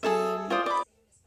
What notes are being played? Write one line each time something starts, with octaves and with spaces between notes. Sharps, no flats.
G#4 A4 E5
F4 C5 D5 D#6
D5 B5